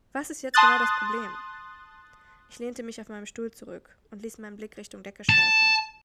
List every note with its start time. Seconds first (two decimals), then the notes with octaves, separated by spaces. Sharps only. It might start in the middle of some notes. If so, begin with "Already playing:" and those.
0.54 A5 C6 D#6 F#6 A6
5.29 A5